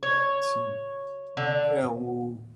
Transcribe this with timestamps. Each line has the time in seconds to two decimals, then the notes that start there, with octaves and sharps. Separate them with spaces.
0.03 C#5
1.37 D3